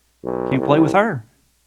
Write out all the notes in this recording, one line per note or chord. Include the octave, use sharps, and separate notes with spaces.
B1
C2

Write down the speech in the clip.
I can't play with her.